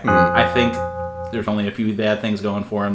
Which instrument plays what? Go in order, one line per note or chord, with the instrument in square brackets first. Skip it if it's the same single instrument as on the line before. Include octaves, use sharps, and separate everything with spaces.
[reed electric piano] F2 C5 G#5 D#6 F#6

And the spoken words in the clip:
Mm-hmm. I think there's only a few bad things going for him.